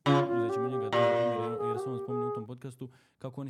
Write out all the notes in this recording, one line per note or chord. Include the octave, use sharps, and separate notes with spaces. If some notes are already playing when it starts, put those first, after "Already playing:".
C#3 F4
F4
G4
G4
A#2 G4
A4
G#4
F#4
G4
G#4